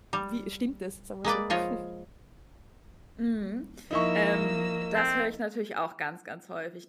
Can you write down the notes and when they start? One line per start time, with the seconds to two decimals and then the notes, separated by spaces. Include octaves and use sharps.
0.13 G3
1.25 G#3 A#3 B4 D5
1.50 F3 F4 C#5 D#5
3.91 F3 A#3 D#4 E4 C#6 E6
4.95 C4